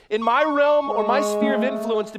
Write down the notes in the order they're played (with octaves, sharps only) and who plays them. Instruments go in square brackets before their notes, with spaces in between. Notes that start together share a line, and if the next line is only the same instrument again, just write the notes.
[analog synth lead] C#6
[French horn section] G#3
[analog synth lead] A3